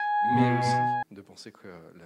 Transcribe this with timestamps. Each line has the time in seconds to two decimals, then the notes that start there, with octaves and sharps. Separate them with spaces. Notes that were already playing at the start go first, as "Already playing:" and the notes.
Already playing: G#5
0.33 B2